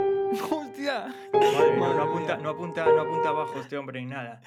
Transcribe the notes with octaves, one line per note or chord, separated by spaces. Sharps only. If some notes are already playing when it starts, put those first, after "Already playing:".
Already playing: G4 G5
G#4 G#5
A#4 A#5
A#4 A#5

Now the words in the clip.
¡Hostia! Madre, no, Madre no, apunta, no, apunta, no apunta abajo este hombre ni nada.